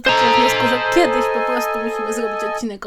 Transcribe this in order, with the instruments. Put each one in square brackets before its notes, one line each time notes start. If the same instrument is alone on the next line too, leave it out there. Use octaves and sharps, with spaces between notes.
[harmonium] A4 D#5 G#5 [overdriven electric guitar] C5 A#5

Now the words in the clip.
takiego wniosku, że kiedyś po prostu musimy zrobić odcinek